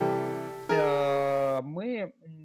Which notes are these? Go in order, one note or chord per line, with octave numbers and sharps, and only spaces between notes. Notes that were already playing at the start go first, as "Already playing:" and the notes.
Already playing: C3 E3 G3 G4 A4
G#4 A#4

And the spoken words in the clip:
Мы,